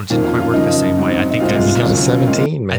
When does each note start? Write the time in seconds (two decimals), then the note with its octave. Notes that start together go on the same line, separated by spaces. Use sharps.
0.10 F2 D#3 A#3 C#4 F4
0.24 F4
0.40 F4
0.54 F#2 C#3 F3 D#4
0.97 G#2 F#3 C4
1.30 D#4
1.40 C2 A#2 G#3 C4 F4
1.84 D#2 C#3 F#3 A#3 C#4
2.26 A#2 G#3 C4 F4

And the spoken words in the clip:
know, It didn't quite work the same way. I think I, this is not a because 17, man.